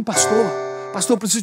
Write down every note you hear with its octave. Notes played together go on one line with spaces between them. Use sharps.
C3 D4 C5 F#5